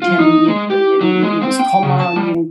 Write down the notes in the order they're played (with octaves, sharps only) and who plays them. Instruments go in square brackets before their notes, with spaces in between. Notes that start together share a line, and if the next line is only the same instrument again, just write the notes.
[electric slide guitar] F4
D#4
G#3
G4
F#3
G#3
C4
G5
C#3
A5
G3